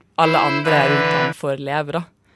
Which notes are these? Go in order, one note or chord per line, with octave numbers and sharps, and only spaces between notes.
E4 C5
D3 E3 B4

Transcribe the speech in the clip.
alle andre rundt han får leve, da.